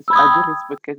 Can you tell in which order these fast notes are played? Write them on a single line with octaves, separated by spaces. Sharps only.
E6 B5 G#6 D#6 G5